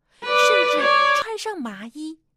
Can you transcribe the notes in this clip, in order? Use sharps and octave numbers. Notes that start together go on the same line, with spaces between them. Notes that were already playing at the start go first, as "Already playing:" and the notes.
B4 D5
C#5 D5